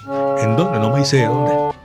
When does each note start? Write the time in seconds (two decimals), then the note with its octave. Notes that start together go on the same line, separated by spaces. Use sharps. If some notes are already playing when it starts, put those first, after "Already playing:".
0.05 C#3 C#4
1.14 D3 D4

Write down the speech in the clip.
¿En dónde? No me dice dónde.